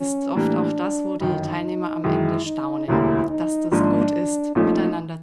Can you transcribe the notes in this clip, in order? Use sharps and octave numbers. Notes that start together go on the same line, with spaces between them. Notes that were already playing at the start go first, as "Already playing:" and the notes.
Already playing: C#4
A2 E3 G3 A#3 D4
G1 F#2 D#3 D#4
F#2 D#3 G#3 E4
D#4
E1 D2 D3 G3 A#3 E4
D#4
G#1 G#2 F3 A#3 D4
A#1 A#2 F3 A3 C#4 D#4